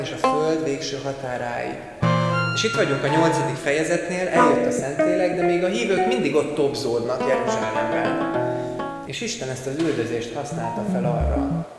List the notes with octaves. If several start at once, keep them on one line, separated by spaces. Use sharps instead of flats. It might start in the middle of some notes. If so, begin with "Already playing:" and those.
C4
A#2 E3 C5 D5
F6
C#3
C#3 A#4 A5
B3 D4 A#4
D#4
F4
F#4
B3
A#3
A3
E4
D4
E3
C4
C#4
B2
C#4
E3
A#5
G#3
F#3
D#3
C#2
C#4
E3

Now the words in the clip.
és a föld végső határáig. És itt vagyunk a nyolcadik fejezetnél, eljött a Szentlélek, de még a hívők mindig ott topzódnak Jeruzsálemben. És Isten ezt az üldözést használta fel arra,